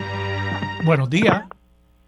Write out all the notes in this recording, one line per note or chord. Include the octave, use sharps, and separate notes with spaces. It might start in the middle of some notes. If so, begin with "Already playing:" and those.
Already playing: G2 G3 A#5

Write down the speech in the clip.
Buenos días.